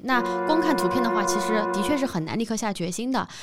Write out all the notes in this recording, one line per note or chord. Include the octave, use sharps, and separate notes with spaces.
F#3 A#3 F4 B4